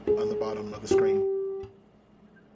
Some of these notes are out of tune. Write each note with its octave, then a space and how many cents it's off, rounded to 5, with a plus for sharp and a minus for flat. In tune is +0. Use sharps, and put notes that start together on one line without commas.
G#4 +25
G4 -15